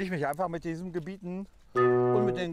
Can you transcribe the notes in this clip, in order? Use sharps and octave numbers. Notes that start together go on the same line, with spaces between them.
B2 F#4 D#6 A6